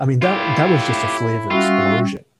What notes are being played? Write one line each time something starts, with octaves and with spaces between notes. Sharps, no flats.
A2 E4 F4 G4
G3 C#4 F4 F#4 E5 E6